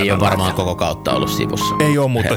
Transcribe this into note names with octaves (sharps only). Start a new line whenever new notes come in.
G#1 G#2 G3 C#6
C6
A#5
C6
G#1 G#2 F3 G#3 C#6
C6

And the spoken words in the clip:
ei ole tällä varmaan hetkellä. koko kautta ollut sivussa. Ei ole, mutta Herra.